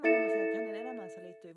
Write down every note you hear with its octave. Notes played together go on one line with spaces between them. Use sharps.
E4 A4 E5 A6 C#7 E7